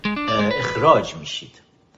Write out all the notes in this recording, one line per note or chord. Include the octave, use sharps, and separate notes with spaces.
G#3
D4
D5
G#3
B4